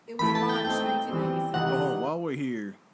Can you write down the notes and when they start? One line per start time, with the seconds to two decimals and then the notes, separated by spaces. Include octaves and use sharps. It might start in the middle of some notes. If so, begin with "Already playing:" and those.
0.19 E3 A3 E4 A4 B5
0.35 A5
0.49 G5
0.65 A3 C4 D#4 G5
1.09 E3 G3 C4
1.54 C3 E3 G3 D#4 F#5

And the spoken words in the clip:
It was launched 1996. But hold on, while we're here,